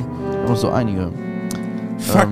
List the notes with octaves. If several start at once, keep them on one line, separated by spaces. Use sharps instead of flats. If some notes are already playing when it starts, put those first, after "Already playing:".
Already playing: E2 C3 D#3 B3
G3 G4
A#2 F3 F#3 A3 C4 F#4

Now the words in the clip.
noch, ich hab noch so einige. Fuck, Ähm.